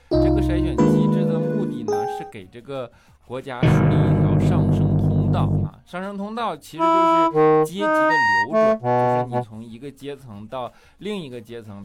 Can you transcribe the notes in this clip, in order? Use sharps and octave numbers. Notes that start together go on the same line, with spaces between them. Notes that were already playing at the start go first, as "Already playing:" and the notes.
C2 D#4 F4
D#3 G#3 A#3 D4 F4 B4
G#4 G5
G1 B2 D#3
E4
D#3
D#4
A#5
A3
B2
B2